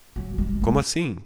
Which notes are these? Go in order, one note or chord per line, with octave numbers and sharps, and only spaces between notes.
F#3
G#3
A3